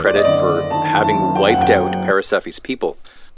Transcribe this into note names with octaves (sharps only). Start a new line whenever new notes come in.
F#1 D5
D#5
D3 D5
D3
D#3 A5
F#1
A5
F#2
F#1 G5
F#5
F#2 G5
F#2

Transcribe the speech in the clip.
credit for having wiped out Parasaphi's people.